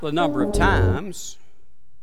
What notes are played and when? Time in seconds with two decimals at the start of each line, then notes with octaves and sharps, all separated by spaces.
0.20 D4
0.41 G#3
0.54 F#1
0.72 F#2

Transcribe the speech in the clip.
the number of times.